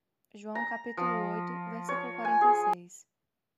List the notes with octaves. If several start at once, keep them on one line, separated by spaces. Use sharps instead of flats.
A#5
F3
C#5
G#5
G#4